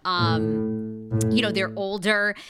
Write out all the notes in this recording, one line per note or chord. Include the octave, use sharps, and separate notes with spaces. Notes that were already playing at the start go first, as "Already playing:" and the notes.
A2
A2